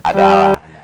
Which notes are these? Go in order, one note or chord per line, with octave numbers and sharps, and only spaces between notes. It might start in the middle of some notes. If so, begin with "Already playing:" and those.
G3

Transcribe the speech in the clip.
Ada lah.